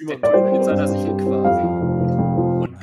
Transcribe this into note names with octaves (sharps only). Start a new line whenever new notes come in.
D5
G3 C5
C4
G2
G2
G3
C4
F2 F5
F3
F1
F1
F2
F3